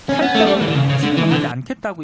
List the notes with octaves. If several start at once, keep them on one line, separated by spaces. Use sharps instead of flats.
C#4
B3
A3
G3
E3
D3
C#3
C#3
D3
E3
D3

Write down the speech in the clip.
탈당을 지금은 하지 않겠다고